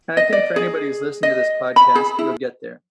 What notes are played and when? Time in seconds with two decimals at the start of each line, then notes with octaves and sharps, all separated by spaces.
0.17 D#5
0.33 D5
0.56 G#4
1.23 D#5
1.76 B5
1.95 G#4
2.19 E4